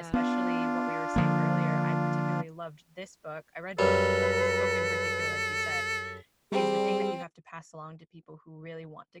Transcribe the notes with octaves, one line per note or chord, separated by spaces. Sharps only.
B3 D4 F4
D3 F3 A#3
F#2 G3 A4 B4
G3 C4 G#4